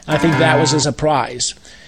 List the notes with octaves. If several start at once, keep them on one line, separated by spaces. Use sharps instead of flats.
G2
G2
C3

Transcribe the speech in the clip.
I think that was a surprise.